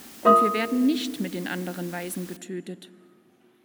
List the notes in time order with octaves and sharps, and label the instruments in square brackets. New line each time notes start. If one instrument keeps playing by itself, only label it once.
[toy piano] F4 A#4 E5 F5 C6 D#6